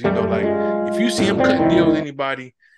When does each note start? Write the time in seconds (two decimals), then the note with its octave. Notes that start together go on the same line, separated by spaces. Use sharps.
0.04 F#2 G3 A3
0.43 G#3 F4
1.18 F#2 A2
1.37 G1 D3 C4 D5
1.58 E1 C#2 D#3 E4